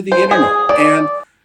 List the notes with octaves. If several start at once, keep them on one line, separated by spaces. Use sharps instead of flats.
C5
G#4
D5